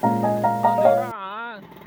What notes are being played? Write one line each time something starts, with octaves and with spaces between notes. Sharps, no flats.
A#2 G#3 C#4 F5 A#5
D#5 G#5
F5 A#5
F5 A#5
D#5
C#5 F5